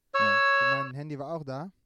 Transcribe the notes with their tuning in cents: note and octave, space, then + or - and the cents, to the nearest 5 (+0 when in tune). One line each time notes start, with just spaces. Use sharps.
C#5 +0 E6 +20